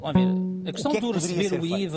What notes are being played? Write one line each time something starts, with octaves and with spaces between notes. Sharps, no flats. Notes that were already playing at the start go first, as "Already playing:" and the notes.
F#3